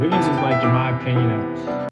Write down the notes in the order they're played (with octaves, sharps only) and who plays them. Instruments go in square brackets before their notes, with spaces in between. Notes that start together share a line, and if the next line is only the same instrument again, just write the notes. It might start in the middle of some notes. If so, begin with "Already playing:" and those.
Already playing: [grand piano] C3 E3 B3 E4
C3 E3 B3 E4 A5
A5
G5
E5
C3 E3 B3 E4 D6
C3 E3 B3 E4
C3 G3 B3 D4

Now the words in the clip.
Wiggins is like, in my opinion, a